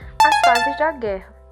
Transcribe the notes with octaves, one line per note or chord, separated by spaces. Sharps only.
A5
G#5
F5
A5